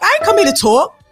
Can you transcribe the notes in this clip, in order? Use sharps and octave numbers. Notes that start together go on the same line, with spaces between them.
E5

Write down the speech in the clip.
I ain't come here to talk.